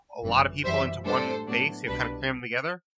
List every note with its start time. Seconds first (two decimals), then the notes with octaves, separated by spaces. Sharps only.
0.23 G1 F#2 E3
0.64 F#2 E3 G3 C5 E5
1.05 A2 G3 D4 A4 C5
1.47 A2 F#3 B3 D4
1.88 C2 B2 G3 D4 B4